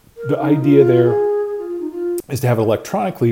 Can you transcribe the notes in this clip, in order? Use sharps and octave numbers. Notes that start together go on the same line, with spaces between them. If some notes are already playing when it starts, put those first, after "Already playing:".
A#4
D#4
F4
G#4
G#4
F4
F4
D#4
F4